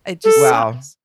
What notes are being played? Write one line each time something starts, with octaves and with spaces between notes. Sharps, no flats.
A4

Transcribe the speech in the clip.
It just wow sucks.